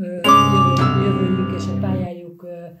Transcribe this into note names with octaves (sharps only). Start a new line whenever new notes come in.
G2 C3 G#3 C#4 D6 F7
B1 E6